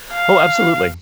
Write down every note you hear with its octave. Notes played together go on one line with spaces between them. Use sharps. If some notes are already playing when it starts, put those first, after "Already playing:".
F5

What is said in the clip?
Oh, absolutely.